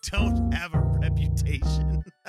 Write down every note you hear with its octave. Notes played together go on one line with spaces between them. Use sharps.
B1 F2 A#3
C#2 G2 C3 D#3
C2 D#3